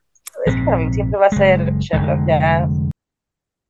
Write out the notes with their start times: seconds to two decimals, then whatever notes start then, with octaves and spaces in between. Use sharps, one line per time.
0.46 A#1 G#2 C3 C4
1.32 F#1 G#3
1.93 F1 E2 D3 G#3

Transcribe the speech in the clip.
Es que para mí siempre va a ser Sherlock, ya.